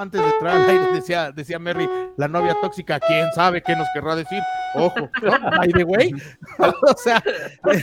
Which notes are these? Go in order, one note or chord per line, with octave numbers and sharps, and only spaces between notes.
A4
F#4
F#4
G#4
E5
F#5
F#5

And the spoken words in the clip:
Antes de entrar al aire, decía, decía Mary, la novia tóxica, quién sabe qué nos querrá decir. Ojo, by the way. o sea,